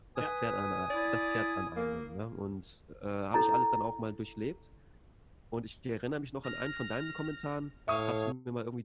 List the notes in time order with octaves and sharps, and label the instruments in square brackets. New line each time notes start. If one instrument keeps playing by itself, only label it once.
[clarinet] B4 [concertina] G#5 D#6
[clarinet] E4 [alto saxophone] D5
[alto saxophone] A#3
[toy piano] E4 A4 C#5 A#5
[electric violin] F6 A#6
[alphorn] A2 [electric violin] C#5 F5 [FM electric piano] E5 [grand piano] C#6 D#6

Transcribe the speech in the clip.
Das ja. zerrt an, das zerrt an einem, ne? Und äh, habe ich alles dann auch mal durchlebt. Und ich erinnere mich noch an einen von deinen Kommentaren, hast du mir mal irgendwie